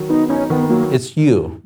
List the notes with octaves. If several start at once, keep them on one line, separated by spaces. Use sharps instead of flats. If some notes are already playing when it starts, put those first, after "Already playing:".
Already playing: D#3 F#3
B3 D#4
C#4 D#4
D#3 B3
F#3 A#3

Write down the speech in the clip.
It's you.